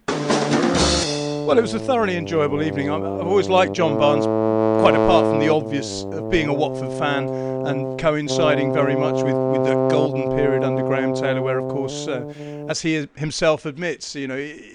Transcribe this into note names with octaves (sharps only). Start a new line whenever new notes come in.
D3
F3
D3
A2
G2
A2
A2
G2
A2
C3
C3
C3
D3
D3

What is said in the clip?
Well, it was a thoroughly enjoyable evening. I've always liked John Barnes, quite apart from the obvious of being a Watford fan and coinciding very much with, with the golden period under Graham Taylor, where, of course, uh, as he himself admits, you know,